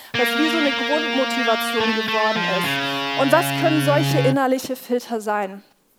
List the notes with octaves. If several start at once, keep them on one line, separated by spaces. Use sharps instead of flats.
A#3
A3
A3
F3
C#3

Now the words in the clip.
was wie so eine Grundmotivation geworden ist. Und was können solche innerliche Filter sein?